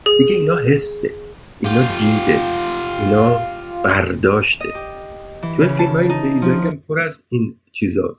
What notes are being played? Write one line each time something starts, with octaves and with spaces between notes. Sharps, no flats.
G#4
F4 G4
D#5
G4
E3
C#3
A5
D#4
F3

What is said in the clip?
دیگه اینا حسه. اینا دیده. اینا برداشته. توی فیلم های بیزایی هم پر از این چیزا.